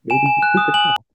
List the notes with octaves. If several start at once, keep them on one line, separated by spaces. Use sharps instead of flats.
G#5 E7
G#5
F#6
D#6
G#5 F#7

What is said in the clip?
Maybe. Who could tell?